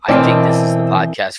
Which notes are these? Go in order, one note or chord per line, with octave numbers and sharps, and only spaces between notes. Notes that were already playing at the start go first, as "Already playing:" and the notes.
B2 E3 C4 A#4 D5 A5